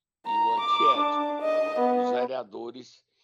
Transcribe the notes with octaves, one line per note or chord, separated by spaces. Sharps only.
A#5
D6
D4
D#5
B3